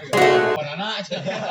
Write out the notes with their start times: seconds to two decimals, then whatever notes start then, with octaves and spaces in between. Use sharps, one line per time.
0.13 G#3
0.17 F#4
0.22 A3